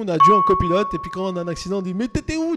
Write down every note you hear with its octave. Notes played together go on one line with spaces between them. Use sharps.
C#6